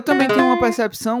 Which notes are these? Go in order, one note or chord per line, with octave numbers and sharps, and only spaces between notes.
F#4
C4
G#3
F4